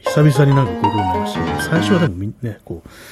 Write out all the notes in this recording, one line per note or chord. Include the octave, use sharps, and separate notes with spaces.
C5
G#4
B5
A#3
A#5
F#5
G#3
E2
D2
G6
G#2